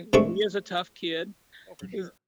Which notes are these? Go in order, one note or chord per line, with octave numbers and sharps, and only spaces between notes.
C3 G#3 A3 D4 C#6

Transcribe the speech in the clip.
And he is a tough kid. Oh, for He's, sure.